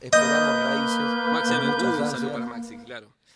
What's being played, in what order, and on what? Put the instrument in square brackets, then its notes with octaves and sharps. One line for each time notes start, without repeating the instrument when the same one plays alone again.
[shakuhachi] A#3 [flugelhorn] B4 [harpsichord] D#5 [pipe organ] G6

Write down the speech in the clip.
Esperamos Raíces Maxi, con Álvarez, muchas un ansias. saludo para Maxi, claro.